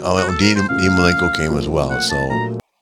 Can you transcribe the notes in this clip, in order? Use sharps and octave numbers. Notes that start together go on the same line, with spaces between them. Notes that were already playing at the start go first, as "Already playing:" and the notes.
Already playing: C2 C3 F#3
F#4
A4
A#4
C5
C#2 C#3 F3 A3 F5
A#2 F3 A3
F#5
A5
A#1 A#2 F#3 A3 A#5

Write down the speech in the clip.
Oh, Dean Dean Malenko came as well, so